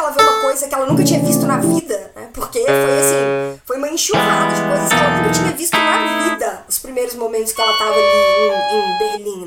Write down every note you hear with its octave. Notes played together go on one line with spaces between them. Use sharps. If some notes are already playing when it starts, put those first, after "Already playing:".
A4
C3 D#3 E3 A3 C#4 D4
A3 C4 F4 D5
F3 E4 G4
C#3
E3 G3 G#3 B3
B1 E2 E3 A#3 D#4 A4
A3 D#4 E4
C#6 F#6
D5 C#6
G#5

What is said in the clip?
ela vê uma coisa que ela nunca tinha visto na vida, né? Porque foi assim, foi uma enxurrada de coisas que ela nunca tinha visto na vida, os primeiros momentos que ela estava ali em, em Berlim,